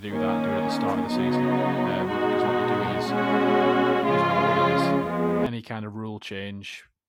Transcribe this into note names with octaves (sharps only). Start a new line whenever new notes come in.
D#3 A#3 C#4
C#3 F#3 B3 D#4
B2 G#3 D#4 F#4
B2 G#3 C#4 F#4
C#3 F3 G#3 C#4 F4
F2 F3 G#3 B3